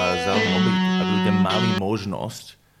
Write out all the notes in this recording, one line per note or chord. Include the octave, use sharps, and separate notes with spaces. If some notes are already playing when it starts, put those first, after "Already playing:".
Already playing: B3
A3
F#3
F#3